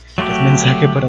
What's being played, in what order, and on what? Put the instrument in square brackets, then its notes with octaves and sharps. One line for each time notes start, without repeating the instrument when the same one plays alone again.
[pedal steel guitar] F#3 A3 F#4 G4